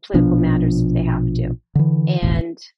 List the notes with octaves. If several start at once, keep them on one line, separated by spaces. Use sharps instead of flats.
A#1 B2 F3 D4
D3 E3
E1 A1